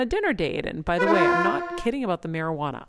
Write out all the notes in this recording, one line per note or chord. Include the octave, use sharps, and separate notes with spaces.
B4
E4
F4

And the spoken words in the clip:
a dinner date. And by the way, I'm not kidding about the marijuana.